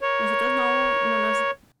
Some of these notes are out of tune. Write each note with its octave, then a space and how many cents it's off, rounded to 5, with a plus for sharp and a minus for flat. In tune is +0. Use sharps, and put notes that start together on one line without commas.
A#4 +20 C#5 +0